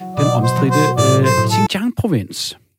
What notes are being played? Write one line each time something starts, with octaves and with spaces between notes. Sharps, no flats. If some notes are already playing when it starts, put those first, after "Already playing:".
Already playing: F#3 E4
B2 D5
C5
F#3
C5
A2 D5
C5
A2
A4